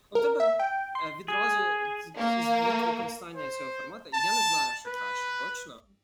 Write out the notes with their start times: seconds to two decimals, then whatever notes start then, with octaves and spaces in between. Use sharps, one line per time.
0.15 A#4
0.40 E5
0.60 G5
0.95 C6
1.28 G#4
2.17 A#3
3.36 C5
4.14 A5
4.87 B4